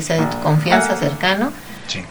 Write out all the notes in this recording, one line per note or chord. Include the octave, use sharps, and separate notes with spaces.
A#1
A3 A#3 E5 F#5 G#5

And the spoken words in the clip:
sea de tu confianza cercano, Sí.